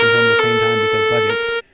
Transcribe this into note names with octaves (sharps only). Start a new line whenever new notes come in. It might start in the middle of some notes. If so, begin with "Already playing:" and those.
Already playing: A#4
A4
A#4